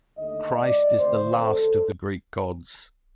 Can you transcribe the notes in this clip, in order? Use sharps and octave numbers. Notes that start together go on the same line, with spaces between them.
D#2 D3 A3 D#5
D5
D2 C3 D#3 A3 C5
A4